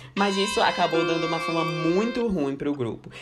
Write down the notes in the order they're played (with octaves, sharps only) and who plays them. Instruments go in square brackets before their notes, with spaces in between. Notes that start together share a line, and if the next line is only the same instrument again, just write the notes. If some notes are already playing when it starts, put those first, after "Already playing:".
[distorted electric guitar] C5 [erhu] B5
[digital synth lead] F4 [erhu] D6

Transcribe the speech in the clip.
Mas isso acabou dando uma fama muito ruim pro grupo.